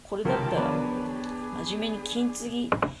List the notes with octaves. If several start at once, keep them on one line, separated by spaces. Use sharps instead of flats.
C#2 C3 D#3 F#3 F4 G4 A#4 A5
D#3 F3 B3 D4 G#4 B4 C#5